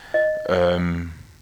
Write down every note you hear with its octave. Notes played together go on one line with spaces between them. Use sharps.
D#5